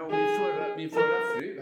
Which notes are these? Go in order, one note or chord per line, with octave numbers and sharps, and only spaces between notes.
G#4
A#4